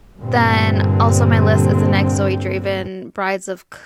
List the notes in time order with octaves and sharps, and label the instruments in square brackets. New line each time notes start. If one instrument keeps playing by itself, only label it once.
[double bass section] G2 A#2 D3 C4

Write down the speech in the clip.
then also my list is the next Zoe Draven Brides of